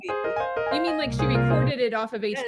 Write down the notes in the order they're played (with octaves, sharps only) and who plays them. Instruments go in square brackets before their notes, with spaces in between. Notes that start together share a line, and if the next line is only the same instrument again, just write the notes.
[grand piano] G#4 C5
A#4 D#5
G#5
C5 F5
A#4 D#5
G#5
C5 F5
D#5 G#5
[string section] C2 A#2 A#3
[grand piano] G#4 C5
F4 A#4
G#4 C5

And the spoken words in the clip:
movie. You mean like she recorded it off of Yes.